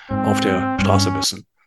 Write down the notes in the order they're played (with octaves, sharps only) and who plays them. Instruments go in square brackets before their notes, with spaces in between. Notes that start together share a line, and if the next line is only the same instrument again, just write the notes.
[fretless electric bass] G#2 [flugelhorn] C4
[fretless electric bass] G2 [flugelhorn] C#4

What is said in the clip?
auf der Straße wissen.